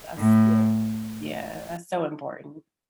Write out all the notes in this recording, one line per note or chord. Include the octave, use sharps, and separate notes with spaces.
A2